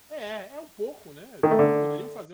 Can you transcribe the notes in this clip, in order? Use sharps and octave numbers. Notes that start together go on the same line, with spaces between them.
D#3
A3
D3